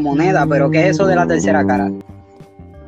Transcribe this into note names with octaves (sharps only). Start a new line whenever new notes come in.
D#3
E2
G2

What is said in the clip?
moneda, pero ¿qué es eso de la tercera cara?